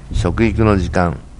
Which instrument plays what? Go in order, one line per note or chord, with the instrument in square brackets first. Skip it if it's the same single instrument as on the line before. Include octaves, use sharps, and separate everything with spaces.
[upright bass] D1 A2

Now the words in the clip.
食育の時間、